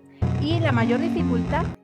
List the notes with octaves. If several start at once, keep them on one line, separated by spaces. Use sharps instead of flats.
F2 B2 F#3
G#2 B2
A#3 C#4
F2 F3 C4
B1 E2